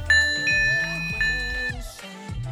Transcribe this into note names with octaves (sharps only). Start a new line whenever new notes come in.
A6
D#7
A6
A6